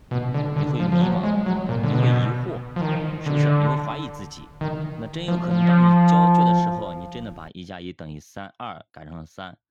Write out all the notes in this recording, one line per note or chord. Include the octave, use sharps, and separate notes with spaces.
B2
D3
D3
F3
F3
F#3
G#3
F#3
A#2
D3
B2
F3
D#3
D3
D#3
F3
F3